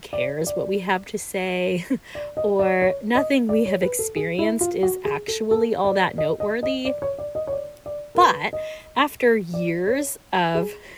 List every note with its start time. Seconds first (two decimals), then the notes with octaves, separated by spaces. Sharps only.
0.13 D5
0.47 D5
2.15 D5
2.37 D#5
2.59 D5
2.82 C#5
3.15 D#5
3.49 D5
3.66 C#5
3.82 B4
3.99 A4
4.16 G#4
4.39 E4
4.61 F4
4.83 F#4
5.05 G#4
5.28 A4
5.51 A4
5.84 D5
6.18 D#5
6.40 D#5
6.63 D#5
6.85 D5
7.02 C#5
7.19 D5
7.35 D#5
7.47 C#5
7.53 D5
7.86 D5
8.15 A#4
8.20 B4
8.53 D#5
9.54 D5
9.87 C#5
10.55 G#4